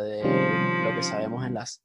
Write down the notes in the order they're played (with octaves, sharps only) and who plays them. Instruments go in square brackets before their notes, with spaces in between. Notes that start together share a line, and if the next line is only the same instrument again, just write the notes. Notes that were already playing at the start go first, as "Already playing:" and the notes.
[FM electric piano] C3 D#3 G3 C#4 F4 [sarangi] F3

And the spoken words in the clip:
de lo que sabemos en las,